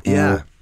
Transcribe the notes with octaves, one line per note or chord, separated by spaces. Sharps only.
G2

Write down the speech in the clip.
Yeah.